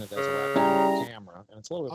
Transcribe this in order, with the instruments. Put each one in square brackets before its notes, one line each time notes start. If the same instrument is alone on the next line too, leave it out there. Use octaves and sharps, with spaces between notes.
[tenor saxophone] C#3
[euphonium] G3 [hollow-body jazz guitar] C#4 E4 G#4 [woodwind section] A#5